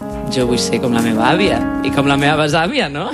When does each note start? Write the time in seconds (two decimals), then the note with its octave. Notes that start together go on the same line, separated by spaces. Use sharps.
0.01 C#3 G#3
0.48 F#2 A#3
0.92 D#3 C#4
1.16 D#4
1.30 D#4
1.38 G#2 C#4
1.61 C#4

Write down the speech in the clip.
jo vull ser com la meva àvia i com la meva besàvia, no?